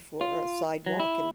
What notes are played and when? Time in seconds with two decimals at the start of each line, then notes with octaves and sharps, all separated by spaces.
0.21 F4
0.86 F#3
1.00 E4